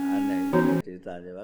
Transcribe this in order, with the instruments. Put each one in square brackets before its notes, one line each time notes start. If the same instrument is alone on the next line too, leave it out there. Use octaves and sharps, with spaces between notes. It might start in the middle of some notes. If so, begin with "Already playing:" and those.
Already playing: [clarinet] C#4
[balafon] E3 B3 F#4 C#5 [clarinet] D#4
[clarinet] C#4